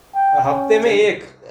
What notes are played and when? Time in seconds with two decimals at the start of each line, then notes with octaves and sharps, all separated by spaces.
0.15 G5
0.45 C#4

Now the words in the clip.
और हफ़्ते में एक।